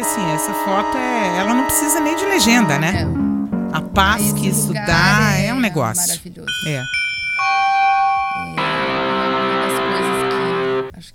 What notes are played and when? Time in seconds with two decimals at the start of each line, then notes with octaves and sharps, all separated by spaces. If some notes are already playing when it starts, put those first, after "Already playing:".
0.01 D4 D#4 G#4 E5 A#5 B5
2.93 F2 G#2 C3 E3
3.15 G#3 C#4
3.52 F#3 A#3
3.94 D#2
4.17 D3 G#3
4.91 G1
6.48 F#6 D#7 G7
6.94 D7
7.39 G5 C#6
8.58 C3 E4